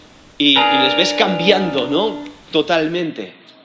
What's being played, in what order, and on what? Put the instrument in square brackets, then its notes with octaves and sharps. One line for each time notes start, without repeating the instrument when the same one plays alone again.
[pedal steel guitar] D4 G#4 A#4 B4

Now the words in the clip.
Y, les ves cambiando, ¿no? Totalmente.